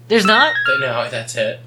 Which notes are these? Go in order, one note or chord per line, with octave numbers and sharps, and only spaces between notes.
E6
A#6
A#6
G#6
F6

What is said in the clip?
There's not. th- No, that's it.